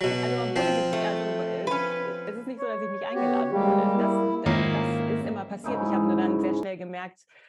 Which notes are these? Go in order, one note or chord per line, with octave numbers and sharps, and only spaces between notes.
B2 F#3
F3 C4
A3
C#4 B4
C#5
B3 F#4 G4
G3 G#3 A#3 G4
A#3 E4
G#2 D#3 A#3 C#4 E4 F4
G#2 C#3 D#4 E4